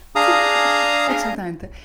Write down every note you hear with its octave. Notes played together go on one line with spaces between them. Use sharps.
D4 G#4 F5 A#5 D#6